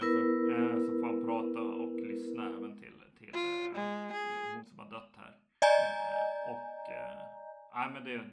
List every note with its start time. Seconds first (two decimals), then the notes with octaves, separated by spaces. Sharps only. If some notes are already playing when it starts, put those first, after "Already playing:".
0.01 B3 E4 A#4 B4
3.34 F4
3.75 G#3
4.13 G#4
5.62 D5 D#5 G#5 A#5 G6